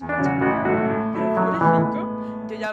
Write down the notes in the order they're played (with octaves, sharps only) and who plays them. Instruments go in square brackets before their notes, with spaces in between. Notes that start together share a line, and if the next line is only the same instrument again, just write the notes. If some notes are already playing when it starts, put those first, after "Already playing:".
Already playing: [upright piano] E2
[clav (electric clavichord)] D4
[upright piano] C#3 F#3 C#4
[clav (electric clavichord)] F#4
[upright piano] A1 [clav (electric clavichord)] F#4
[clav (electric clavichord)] E4
[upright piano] G#2 F#3 A3 [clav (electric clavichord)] F#4
[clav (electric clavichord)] F#4
[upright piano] A2
F#3 A3 E4
[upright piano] A1 [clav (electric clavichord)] F#3
[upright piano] A2 G#3 B3 [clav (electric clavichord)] E3